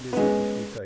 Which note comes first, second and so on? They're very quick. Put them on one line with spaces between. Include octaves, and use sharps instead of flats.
B3 G#3 C#4